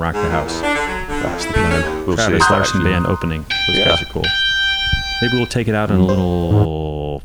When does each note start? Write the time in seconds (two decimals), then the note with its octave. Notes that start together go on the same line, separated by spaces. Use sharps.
0.14 G#2
0.30 A#2
0.46 E2
0.63 D4
0.75 D3
0.87 F#3
1.09 D3
1.25 F2
1.41 E4
1.53 A3
1.71 C#4
1.82 D#2
2.40 A#5 C6 D#6 F#6 G6
3.52 G5
4.25 G5
5.89 F2 F#3
6.09 C5
6.50 G#2